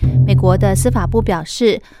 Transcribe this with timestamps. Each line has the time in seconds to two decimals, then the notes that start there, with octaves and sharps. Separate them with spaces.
0.02 F1 B2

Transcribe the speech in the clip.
美国的司法部表示，